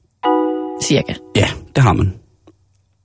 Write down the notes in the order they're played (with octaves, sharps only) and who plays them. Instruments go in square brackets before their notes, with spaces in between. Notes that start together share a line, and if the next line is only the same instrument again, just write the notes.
[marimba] D#4 F#4 B4 F#5 G#5 B5